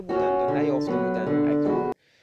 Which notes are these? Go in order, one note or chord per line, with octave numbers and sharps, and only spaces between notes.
C#4 F#4
D3
F#3 B3
D3
G#3 B3 F#4